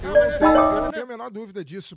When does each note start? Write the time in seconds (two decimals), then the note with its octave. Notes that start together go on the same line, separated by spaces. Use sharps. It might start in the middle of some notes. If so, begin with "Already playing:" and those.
0.15 D5
0.42 D#4 D#5 G5 B5 E6
0.55 C#5 E5 G5 D6 D#6